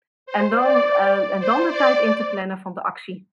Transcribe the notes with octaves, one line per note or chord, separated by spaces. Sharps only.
C5
D5
C5
D5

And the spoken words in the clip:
En dan, en dan de tijd in te plannen van de actie.